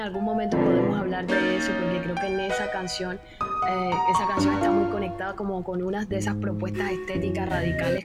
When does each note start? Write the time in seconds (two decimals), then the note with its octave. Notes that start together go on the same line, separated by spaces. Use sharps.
0.14 F5 G#5 A5
0.52 F2 B2 D3 C4 D#4 B4
1.28 A#3 C#4 D#4 G6 A6
2.17 G5
2.49 B4 D#5 F#5 F#6
3.41 D#6
3.62 F#5
3.92 A#5
4.15 C#6
4.37 G2
4.61 F4
6.11 G#2
6.75 F#4
7.15 F#2 E3 C#4
7.51 E2 C#3 D#5
7.82 C3 C5